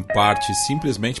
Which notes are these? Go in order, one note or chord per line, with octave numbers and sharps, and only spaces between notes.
D#5
C#5
G#5